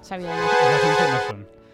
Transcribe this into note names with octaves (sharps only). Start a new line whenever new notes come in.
G#4 B4 C5 F#5 G#5 A5